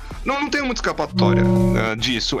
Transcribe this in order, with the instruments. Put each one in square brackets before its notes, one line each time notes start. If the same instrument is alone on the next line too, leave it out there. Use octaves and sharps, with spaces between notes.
[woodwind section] A#2 F#3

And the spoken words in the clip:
Não, não tem muita escapatória né, disso.